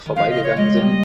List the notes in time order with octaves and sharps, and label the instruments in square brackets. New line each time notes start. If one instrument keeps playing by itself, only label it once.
[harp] D#3
[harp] C#3 F3 [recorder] F5
[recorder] D#5
C#5
[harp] F3 G#3 [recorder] D#5
[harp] G3 A#3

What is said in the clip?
vorbeigegangen sind,